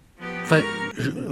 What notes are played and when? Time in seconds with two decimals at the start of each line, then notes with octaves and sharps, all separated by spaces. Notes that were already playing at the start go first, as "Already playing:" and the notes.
0.17 F3 B3 G4
0.48 G#2 A#4 A#5 C#6 F6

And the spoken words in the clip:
Enfin, je,